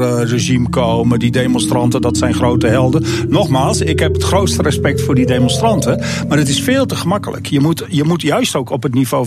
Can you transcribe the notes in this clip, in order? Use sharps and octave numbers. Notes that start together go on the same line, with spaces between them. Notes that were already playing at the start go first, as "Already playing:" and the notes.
Already playing: D#4
C#3
F3
E2
F3
B2 D4
A3
A3
G3 D#4
A#2 D#4
B3 D4
F2 D#4
F3 D#4
D4
C3
D#4
B2 E4
G#3
B2
E4
G2 F4
D#3
D#3
F2 F#4
F2 G#4
F#4
F2 G4
A2
A#3
F3
C3 G#4
C3 A4
D#3 A#4
B4
C3 C5
G#3 F5
E5
G#3 C#5 D5
A#3 D5
F3
A#3
C#4
G#2